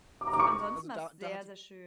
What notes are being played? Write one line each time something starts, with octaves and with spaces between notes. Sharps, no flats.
D6
A#5
D6
C#6